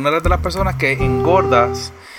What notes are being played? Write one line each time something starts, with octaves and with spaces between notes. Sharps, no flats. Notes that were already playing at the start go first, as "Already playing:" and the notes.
D#2 C#4
C2
F2 B2 G4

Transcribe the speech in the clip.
no eres de las personas que engordas